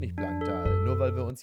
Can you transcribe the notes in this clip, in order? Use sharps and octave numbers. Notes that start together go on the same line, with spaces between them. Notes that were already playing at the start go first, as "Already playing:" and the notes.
Already playing: F2
D4
A4
F#2 A4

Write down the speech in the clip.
nicht blank da. Nur weil wir uns